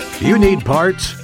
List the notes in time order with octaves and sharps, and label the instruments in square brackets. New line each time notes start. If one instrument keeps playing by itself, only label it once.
[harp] G#3 [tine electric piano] A#3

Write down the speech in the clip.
You need parts?